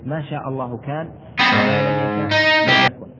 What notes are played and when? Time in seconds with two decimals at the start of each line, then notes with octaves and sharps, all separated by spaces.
1.39 B3 C4
1.52 G#2
2.31 D#4
2.67 C2 G4